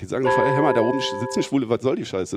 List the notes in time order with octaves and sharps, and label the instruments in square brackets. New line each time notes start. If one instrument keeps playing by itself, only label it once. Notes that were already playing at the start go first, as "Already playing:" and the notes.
[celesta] G4 C5 A5 B5 G#6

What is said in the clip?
Die sagen sofort, hey, hör mal, da oben sitzen Schwule, was soll die Scheiße?